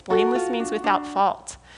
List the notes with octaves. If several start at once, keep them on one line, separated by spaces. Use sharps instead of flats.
F#4 A4
F4
D4
D4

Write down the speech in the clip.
Blameless means without fault